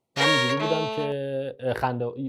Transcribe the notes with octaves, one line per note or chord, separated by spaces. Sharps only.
A#4 C#5
A3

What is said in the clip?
من اینجوری بودم که خنده